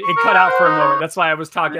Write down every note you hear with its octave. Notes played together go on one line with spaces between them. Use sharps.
C#6
A#4
F#5
C5
D#4
C#5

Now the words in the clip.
It cut out for a moment. That's why I was talking.